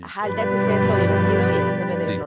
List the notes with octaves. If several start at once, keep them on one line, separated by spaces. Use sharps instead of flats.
G2 B2 F3 G4 B4 D5